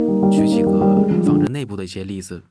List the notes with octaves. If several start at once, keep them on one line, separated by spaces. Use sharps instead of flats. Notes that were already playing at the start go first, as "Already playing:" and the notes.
Already playing: A#3 D#4
G3
G3
D#4
A#3
G3
G3
G#3
F3
D3